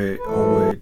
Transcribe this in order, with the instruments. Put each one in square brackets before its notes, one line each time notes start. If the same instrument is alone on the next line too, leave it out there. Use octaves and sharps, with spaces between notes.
[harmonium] B4
F#2 E3 A3 A4